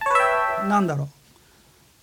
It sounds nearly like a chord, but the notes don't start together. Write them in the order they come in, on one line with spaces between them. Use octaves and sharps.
A5 C#5 B4 E5 G5